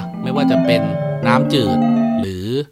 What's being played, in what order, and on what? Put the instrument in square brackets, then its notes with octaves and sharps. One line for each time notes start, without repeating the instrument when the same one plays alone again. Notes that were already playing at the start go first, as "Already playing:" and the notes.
Already playing: [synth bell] F3 G5
A3
C4 G5
E5
E3
D5
D3
D3
A#3 C5
D4
A#3 G5
F5
A#3
E5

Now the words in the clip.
ไม่ว่าจะเป็นน้ำจืดหรือ